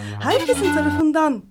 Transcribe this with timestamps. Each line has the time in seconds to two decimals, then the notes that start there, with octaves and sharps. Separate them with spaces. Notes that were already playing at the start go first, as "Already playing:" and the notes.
Already playing: G#2
0.30 G#4
0.39 E4
0.46 D4
0.53 E2 C#4
0.62 F#2 D4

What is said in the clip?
herkesin tarafından